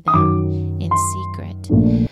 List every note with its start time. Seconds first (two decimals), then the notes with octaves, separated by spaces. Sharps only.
0.08 D#6
0.13 F#2 D#3 F#3 D6
0.91 C6
1.69 A#1 A#2 A3 D4